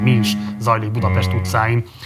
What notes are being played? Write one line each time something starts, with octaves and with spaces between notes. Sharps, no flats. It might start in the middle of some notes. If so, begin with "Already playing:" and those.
Already playing: G#2
F#2